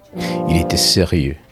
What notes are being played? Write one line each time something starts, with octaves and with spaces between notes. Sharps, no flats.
G2 A#2 F3